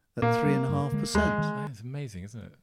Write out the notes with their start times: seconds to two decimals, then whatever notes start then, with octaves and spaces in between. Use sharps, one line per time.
0.22 A#2 A#3
0.46 G3 C4
0.69 G2
0.92 D3 G#3
1.14 D#2 G#3
1.38 D#3 G#3